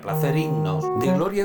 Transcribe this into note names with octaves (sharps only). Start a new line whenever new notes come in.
D#3
F#4
F#3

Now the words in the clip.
placer himnos de gloria